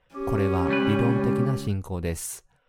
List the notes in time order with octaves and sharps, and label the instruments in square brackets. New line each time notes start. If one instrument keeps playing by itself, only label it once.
[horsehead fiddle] C#4 [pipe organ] G4
[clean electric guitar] C#2 G3 B4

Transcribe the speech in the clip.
これは理論的な信仰です。